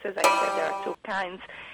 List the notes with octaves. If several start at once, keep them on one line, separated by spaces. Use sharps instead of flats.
G3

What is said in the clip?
As I said, there are two kinds,